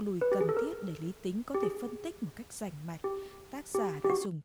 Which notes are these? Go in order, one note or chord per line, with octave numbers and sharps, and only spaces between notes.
B4
G4
G#4
A4
A#4
G4
G#4
G4
G4
G4
F#4